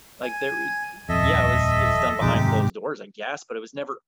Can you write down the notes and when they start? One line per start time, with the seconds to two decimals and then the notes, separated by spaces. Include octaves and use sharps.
0.23 G#5
1.09 D#1 F2 A4 D#5 E5
2.21 F2 B2 F3 G#3 D#4 D6
2.34 G#2 C3 D#3 G4